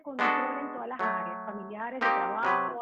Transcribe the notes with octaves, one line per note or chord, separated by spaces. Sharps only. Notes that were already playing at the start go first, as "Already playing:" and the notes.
G#3 B3 D4 F#4 A4
F#3 A3
A#3 C4 D#4 G4
C3 F#3 B4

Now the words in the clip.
control en todas las áreas, familiares, de trabajo,